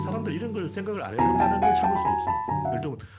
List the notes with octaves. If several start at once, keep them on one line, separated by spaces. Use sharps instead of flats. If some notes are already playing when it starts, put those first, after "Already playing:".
Already playing: G2 D#3 F#3 A5 B5
E2 B2 F#3 G#5 A#5
G#5
G5 A5
F#5 G#5
G5 A5
B5
G#5 A#5
A5 B5
F#2 D3 F#3 G#5 A#5
E5 F#5